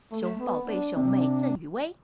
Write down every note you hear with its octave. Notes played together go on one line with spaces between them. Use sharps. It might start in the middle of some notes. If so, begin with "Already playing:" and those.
A3
B3
D4
C3 D4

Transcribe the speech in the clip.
熊宝贝熊妹郑雨薇。